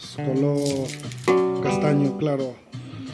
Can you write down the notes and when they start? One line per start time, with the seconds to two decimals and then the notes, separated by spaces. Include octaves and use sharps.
0.18 D3
1.28 F#3 C#4 F#4 D5
1.65 G3 B3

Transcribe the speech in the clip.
Color castaño, claro,